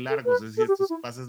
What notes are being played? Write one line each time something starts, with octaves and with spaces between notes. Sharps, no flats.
A4
B4
A4
G4
G4
E4